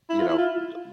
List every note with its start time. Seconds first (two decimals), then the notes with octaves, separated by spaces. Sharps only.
0.09 E4
0.19 F4
0.28 E4
0.38 F4